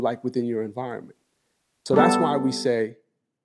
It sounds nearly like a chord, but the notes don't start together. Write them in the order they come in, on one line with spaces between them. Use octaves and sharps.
G3 A4 B3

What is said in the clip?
like within your environment. So that's why we say